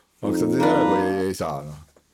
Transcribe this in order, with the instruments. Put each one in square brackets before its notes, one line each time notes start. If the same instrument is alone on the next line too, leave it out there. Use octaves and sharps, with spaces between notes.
[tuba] F2 [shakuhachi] D#4
[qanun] A#3 D4 [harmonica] B4 A#5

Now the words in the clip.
maksan siis ära, kui ei, ei saa noh